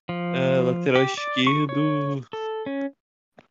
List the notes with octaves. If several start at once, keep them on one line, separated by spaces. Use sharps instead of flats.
F3
G4
D5
C#6
C#5
A4
C#4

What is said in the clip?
É, lateral esquerdo.